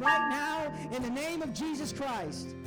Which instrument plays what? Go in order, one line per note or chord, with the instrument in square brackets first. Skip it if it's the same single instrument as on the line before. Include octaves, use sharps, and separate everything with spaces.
[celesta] A5 D6 G#6 A#6 F7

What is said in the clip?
right now in the name of Jesus Christ